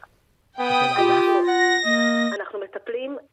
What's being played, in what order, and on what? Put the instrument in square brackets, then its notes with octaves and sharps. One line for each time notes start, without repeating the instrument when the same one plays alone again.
[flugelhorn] B3 [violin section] G5 B5 D#6
[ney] F4 [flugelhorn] G4
[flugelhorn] F#5 [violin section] A#6
[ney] A#3 [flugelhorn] D#5